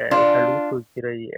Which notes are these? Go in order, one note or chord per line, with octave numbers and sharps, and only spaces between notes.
D4 F4